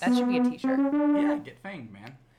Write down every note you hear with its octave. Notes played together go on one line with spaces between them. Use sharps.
B3
C4
C#4
D4